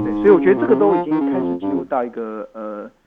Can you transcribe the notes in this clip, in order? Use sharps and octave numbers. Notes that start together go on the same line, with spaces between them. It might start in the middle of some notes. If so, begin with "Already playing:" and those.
Already playing: G#2
D#3
C#3
C3
A#2
C3
D#3
F3
D#3
C#3
C3
F2
G2
F2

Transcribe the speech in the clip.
对，所以我觉得这个都已经开始进入到一个呃，